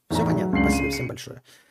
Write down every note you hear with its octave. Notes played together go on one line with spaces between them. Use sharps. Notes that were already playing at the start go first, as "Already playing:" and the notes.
E2 A2 D#3 E5 A#5
F#3
C#2 D4 C7 F#7
C#3 D#7
C#7